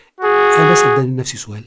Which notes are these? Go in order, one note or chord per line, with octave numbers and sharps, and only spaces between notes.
F#4 G#4